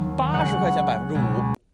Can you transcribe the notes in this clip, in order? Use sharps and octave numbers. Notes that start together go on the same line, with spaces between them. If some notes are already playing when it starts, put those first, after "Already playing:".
Already playing: D#2 D#3 F#3
C#2 C#3 F#3 F#5
C#2 B2 G#3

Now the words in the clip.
八十块钱百分之五。